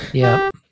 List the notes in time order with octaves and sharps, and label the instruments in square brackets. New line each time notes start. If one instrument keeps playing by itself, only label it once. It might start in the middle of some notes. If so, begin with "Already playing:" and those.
[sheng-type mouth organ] G4